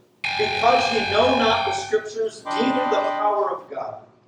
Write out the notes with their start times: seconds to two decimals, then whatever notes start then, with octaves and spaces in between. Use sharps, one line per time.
0.25 G5 G#5
2.46 D4 D#5 G5 B5 C6 D6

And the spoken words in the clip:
because ye know not the Scriptures, neither the power of God?